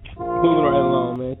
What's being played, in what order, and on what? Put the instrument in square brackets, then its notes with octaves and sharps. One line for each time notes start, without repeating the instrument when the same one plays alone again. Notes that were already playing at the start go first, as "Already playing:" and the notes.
[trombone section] A#1 F4